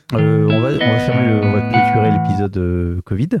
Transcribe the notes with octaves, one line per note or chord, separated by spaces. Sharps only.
D#3
E4
B3 D#5
A2
B3
A2 F#5
E3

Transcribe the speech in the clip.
Euh, on, va, on va fermer le. On va clôturer l'épisode euh, Covid.